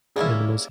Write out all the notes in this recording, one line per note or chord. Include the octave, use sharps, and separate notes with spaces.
G3 A#3 C#4 E4 G#4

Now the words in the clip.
animals